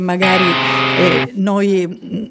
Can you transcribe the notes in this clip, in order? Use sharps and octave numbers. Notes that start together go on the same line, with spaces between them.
C3 G#4